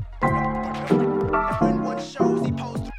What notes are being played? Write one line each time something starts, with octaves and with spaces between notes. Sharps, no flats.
D2 A2 C5 G5 C6 B6
D#3 G3 A#3 B3 A4
E5 A5 C#6 D6 E6 F6
A2 D#3 F#3 A3 C#4 F4
A#2 E3 G3 F4 F#4
F#1